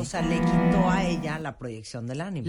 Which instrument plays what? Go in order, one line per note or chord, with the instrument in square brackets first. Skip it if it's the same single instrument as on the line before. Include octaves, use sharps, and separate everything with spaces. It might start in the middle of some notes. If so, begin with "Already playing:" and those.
[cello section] E3 F3 G3 A#3 B3